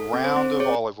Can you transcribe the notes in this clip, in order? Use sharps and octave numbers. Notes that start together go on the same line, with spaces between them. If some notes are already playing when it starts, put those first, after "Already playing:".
Already playing: A4
C4
C5
C4
G#4 C#5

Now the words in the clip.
round of olive